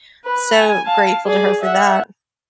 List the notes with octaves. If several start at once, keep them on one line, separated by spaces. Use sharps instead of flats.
B4
G#5
F5 A5
G#4 D5
E5 F#5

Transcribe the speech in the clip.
so grateful to her for that.